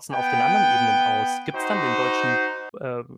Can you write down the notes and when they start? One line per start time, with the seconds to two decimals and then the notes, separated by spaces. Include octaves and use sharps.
0.13 B3 G5
1.53 D#4 F#4 C5